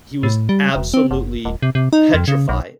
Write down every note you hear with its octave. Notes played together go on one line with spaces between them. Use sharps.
A2
G3
E1
C4
F#1
D#1
C3
C3
D#4
F2
C#3
B1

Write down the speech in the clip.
He was absolutely petrified.